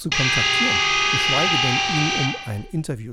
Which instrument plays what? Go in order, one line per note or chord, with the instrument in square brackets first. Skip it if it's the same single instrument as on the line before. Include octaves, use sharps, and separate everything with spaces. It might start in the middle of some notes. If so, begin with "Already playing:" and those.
[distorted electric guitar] G4 G#4